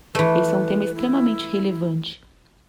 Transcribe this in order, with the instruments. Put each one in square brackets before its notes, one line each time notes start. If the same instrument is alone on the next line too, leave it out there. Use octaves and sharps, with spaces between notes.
[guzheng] E3 A3 [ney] B4
[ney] E4